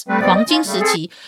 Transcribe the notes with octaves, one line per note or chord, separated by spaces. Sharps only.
G3 A3 C4 B4
D#2 G3 B3 C4 D5
D#5
C#4 F4
C#3 G3 A3
C4 G#4 A4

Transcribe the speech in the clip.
黄金时期，